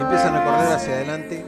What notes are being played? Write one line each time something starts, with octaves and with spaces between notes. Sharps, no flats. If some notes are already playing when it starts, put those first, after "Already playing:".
Already playing: C4
F4
F4
A#3
A#3